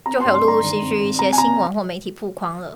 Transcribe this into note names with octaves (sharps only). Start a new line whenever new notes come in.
C4 A#5
C6
G2
C6
G2 A#5
G#1
C4
C4
C3 A#5
G#5
C3 A#5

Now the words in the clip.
就会有陆陆续续一些新闻或媒体曝光了。